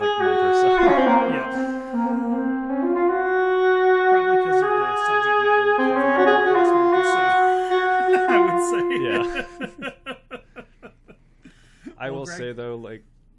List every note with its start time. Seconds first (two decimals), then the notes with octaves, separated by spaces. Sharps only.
0.01 G#4
0.20 F#4
0.78 F4
0.87 C#4
0.97 C4
1.06 A#3
1.16 C4
1.55 C4
1.93 A#3
2.06 C4
2.12 A#3
2.32 C4
2.70 C#4
2.82 F4
2.95 F4
3.09 F#4
4.63 G#4
5.78 C4
5.97 C#4
6.17 F#4
6.26 G#4
6.45 F#4
6.55 F4
6.93 F#4
7.71 F#4
8.08 F#4
8.28 F4
8.47 F4